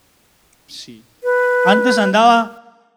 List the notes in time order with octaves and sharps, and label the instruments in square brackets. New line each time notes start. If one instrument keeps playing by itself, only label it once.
[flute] B4